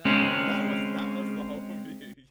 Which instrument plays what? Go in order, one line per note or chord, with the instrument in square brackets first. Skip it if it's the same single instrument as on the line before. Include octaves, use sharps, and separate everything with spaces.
[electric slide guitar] G#3 C4 C#4